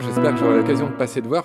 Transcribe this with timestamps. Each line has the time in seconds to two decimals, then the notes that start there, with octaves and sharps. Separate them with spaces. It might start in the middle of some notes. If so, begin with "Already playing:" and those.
Already playing: B2
0.16 B3 E4
0.41 A#2 C#4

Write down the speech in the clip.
J'espère que j'aurai l'occasion de passer de voir.